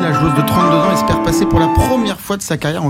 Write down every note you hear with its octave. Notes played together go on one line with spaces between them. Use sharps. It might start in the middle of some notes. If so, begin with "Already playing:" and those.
Already playing: D3 C4 E6
D3 E6
A3
C6
D4 D6
A3 C6
A2
E3
E3 A5
C4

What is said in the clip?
La joueuse de 32 ans espère passer pour la première fois de sa carrière en